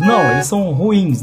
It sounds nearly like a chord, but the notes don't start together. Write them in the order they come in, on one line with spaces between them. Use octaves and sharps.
G#5 C#5 F#4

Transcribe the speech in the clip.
Não, eles são ruins.